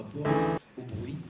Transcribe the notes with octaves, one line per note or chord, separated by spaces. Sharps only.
D2 C#3 E3 A3